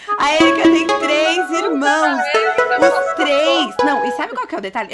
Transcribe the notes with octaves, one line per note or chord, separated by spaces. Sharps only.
G#4
E4 C#5
E4
G#4 C#5
E5
F#5
F#5
E5
G#5
F#5
F#5
A4 E5
F#5
B4 E5
F#5
C#5 F#5
F#5
E5
F#5
E5
F#5
B4 G#5